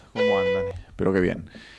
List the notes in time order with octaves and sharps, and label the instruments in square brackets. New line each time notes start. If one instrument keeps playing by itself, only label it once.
[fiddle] B4